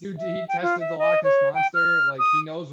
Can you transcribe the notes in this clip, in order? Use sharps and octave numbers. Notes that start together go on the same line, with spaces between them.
E5
G5
F4
E5
D#5
C#5
G5
F6
D#6